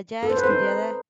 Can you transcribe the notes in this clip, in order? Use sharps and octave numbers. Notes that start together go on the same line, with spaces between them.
A4
C5
B4
C5
D#4